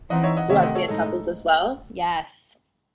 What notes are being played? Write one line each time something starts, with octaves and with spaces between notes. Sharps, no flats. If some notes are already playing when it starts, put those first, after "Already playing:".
E3 C4 D#4 D#5 F#5
C#5 E5
D#5 F#5
C3 D#3 A3 C4 C#5 E5
D#5 F#5
A4 C#5
A2 G#3 D#4 A4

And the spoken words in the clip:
lesbian couples as well. Yes.